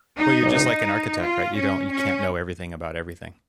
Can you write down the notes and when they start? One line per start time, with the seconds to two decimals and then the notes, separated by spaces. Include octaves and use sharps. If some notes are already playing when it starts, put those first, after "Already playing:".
0.17 D#4
0.52 D#4
1.21 F4
1.54 C#4
1.89 C#4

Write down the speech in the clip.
well, you're just uh, like an architect, right? You don't you can't know everything about everything.